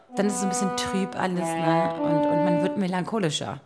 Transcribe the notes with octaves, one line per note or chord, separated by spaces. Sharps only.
B3
E3
D4